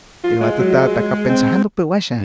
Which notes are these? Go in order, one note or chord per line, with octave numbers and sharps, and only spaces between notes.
F4
G#3
F#3
G#3
C4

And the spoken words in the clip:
Y el vato está, está acá pensando, pues, guacha.